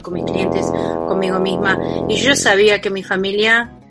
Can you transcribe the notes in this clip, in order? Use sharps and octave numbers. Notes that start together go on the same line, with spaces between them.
F1 E2
F1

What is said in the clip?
Con mis clientes, conmigo misma. Y yo sabía que mi familia